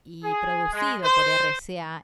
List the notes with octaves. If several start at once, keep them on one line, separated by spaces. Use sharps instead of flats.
G#4
G#3
C5